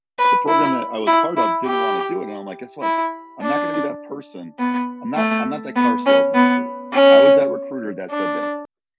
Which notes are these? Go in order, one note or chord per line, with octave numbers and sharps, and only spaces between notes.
B4
E4
E4
E4
G4
E4
D4
B3
A3
B3
C#4
B3
C#4
D4